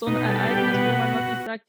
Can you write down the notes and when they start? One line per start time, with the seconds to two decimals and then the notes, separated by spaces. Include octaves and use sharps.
0.07 B2 D#4
0.28 G3 A4
0.50 B3 G4
0.73 B2 F#4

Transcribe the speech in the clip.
so ein Ereignis, wo man wirklich sagt,